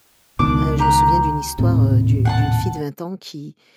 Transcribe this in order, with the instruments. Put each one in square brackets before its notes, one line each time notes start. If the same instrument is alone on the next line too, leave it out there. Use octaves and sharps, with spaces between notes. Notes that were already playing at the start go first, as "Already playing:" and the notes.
[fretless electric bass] C#2 B2 D#3 [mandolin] D4 D6
[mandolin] G4 A#5 F#6
[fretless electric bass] D#1 A2 C3
[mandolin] F#5 G#5 A5